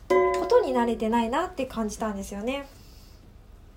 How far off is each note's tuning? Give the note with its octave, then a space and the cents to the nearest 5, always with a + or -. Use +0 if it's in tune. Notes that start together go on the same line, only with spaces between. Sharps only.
F#4 -5 C#5 +45 F5 +0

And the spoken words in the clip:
ことに慣れてないなって感じたんですよね。